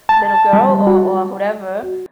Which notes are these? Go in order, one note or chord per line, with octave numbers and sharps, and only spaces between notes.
A5
G3
F#4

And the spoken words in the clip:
little girl or, or whatever